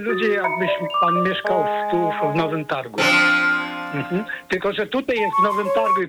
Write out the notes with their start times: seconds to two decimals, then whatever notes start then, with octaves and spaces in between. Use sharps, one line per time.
0.09 F#4 D#6 A6
0.44 E5 A#5 B5 C#7
0.67 D5 B5
0.90 D6 F7
1.16 D5
1.45 G#3
2.98 F3 C4 D4
5.17 A5
5.32 C#6
5.50 C6
5.65 C#5
5.84 C#6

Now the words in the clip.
ludzie, jakbyś pan mieszkał w, tu w Nowym Targu. Mhm. Tylko, że tutaj jest w Nowym Targu i